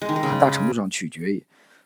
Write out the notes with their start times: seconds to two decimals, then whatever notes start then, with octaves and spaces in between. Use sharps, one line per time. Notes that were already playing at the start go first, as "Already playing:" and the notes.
0.02 G#3
0.09 D#3
0.16 G#3
0.23 C#3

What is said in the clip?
很大程度上取决于